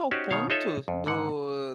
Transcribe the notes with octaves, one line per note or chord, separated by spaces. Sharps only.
C#4 D#4 F#4 G4 C5 D5
B2 D#3 C#5 F5
D#4 F4 A4 C#5 D#5 E5
F2
G#2 D3 F#5